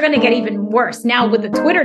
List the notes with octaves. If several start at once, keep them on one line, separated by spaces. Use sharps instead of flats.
A3 A#3 D4
G#3
B3 D#4 C5